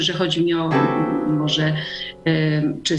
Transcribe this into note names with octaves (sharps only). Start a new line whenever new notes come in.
C#3 F#3 C4 G4 A4 B4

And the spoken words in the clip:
że chodzi mi o mm, może czy